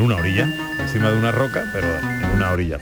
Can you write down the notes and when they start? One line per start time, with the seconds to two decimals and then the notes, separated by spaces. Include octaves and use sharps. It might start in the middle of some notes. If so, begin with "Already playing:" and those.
Already playing: F7
0.17 E3 E4 A6
0.38 D#3 D#4
0.45 F7
0.59 D#3 D#4
0.72 A6
0.79 C#3 C#4
1.00 C#3 C#4 F#6
1.28 F#6
1.55 A6
1.82 C3 C4 A6
2.03 B2 B3
2.10 C7
2.23 F#2 F#3
2.37 F#6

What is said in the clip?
una orilla, encima de una roca, pero en una orilla.